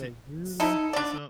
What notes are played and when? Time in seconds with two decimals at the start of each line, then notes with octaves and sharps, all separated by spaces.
0.60 D#4 E4 A4
0.93 D4 D5